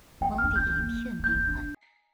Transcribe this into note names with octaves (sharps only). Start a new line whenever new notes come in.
C4 G5
C4
F6
D4
C4 G6
C4
A#3
C4
A#3 G6
C4
D4